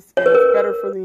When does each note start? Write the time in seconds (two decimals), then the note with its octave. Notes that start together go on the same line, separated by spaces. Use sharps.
0.17 C#5
0.26 B4
0.34 A#4